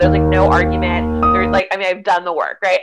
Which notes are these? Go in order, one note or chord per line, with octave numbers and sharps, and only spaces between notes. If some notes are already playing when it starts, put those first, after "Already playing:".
Already playing: D#2 D#3
D#6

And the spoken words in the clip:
There's like no argument. There's like I mean I've done the work, right?